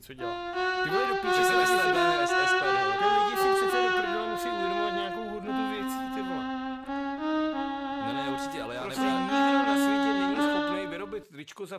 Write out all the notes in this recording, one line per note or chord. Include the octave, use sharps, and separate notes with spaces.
F4
F#4
G4
F#4
F4
F#4
G4
G#4
G4
F#4
F4
C4
C4
C#4
D#4
C#4
C4
C#4
C#4
D4